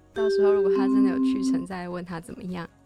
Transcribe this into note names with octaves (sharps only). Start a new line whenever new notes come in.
G4
C4